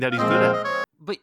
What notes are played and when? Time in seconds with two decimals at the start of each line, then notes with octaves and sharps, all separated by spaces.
0.12 F5
0.18 A#2 F3 G#3 C4 D#5
0.30 F5
0.41 F5
0.53 D#5
0.64 C#5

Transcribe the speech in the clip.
that he's good at but